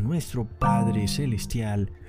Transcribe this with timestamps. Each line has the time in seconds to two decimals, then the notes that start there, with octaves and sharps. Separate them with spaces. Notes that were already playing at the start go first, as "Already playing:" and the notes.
0.62 D3 G3 A#5